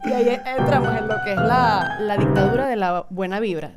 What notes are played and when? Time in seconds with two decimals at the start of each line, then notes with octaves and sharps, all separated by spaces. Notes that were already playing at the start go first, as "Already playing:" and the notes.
Already playing: G5
0.58 C#2 B2 G3 A#3 G5 G6
0.84 F#5 F#6
1.10 F#5 F#6
1.37 E2 C3 E3 A3 F5 F6
1.64 G5 G6
1.81 G6
1.90 G#5 G#6
2.17 C#2 C3 D#3 G3
2.36 F#5 F#6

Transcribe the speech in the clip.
Y ahí entramos en lo que es la, la dictadura de la buena vibra.